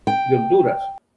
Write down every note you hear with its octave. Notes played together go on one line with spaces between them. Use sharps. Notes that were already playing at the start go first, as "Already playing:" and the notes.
G5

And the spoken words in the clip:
de Honduras,